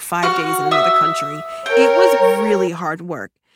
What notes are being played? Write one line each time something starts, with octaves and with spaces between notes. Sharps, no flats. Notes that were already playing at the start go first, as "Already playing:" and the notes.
F#4 F#5 F6
E5 D#6 E6
A#4 C#5 G5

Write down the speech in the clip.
five days in another country. It was really hard work.